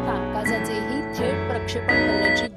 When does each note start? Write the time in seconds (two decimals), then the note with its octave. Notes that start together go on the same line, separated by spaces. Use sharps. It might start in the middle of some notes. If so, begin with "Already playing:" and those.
Already playing: B1 B2 F#3 C#4 G#4
0.45 A2 E3 A3 B6
1.18 F#2 E3 A3 E4 A4
1.89 C#2 C#3 F#3 B3 D#4 B6
2.25 B6